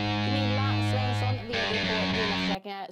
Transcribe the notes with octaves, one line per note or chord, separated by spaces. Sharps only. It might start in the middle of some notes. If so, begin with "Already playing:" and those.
Already playing: G#2
G2
G2
F#2
F#2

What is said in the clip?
Gunilla Svensson, VD på Dina Försäkringar.